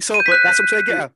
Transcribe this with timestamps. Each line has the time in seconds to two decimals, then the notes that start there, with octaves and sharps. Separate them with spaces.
0.14 D#7
0.20 G6
0.26 B6
0.32 F#6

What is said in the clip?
so But- that's what I'm trying to get at.